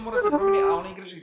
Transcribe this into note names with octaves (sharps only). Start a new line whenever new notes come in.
B4
G#4
D4
G4